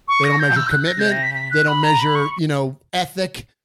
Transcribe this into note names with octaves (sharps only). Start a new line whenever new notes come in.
C#6
A#6
G6
E6
G6
F#6
A#6
G6
A#6
B6
B6
F#6
B5
A#5
B5
C#6